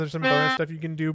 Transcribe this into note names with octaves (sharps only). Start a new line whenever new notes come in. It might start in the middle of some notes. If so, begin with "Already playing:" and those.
C4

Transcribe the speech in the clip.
There's some bonus stuff you can do.